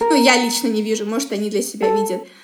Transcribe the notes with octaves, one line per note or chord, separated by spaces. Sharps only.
A#4
A4